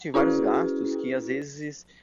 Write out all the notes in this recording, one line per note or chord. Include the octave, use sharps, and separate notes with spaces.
C#4 E4 F#4 G#4 B4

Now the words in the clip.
tem vários gastos que às vezes